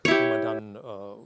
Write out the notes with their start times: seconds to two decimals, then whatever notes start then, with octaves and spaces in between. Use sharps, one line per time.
0.05 C#5
0.08 E4
0.11 G4